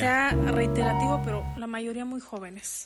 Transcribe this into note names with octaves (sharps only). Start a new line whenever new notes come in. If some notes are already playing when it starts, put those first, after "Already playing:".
C#2 A#3 C#4 E4
F#5 A#5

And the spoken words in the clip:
Sea reiterativo, pero la mayoría muy jóvenes.